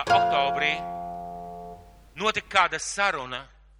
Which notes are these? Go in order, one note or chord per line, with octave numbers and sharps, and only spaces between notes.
F2 F5